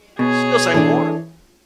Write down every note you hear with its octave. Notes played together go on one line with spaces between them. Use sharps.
B2 G#4 C#5
E3 D4 A4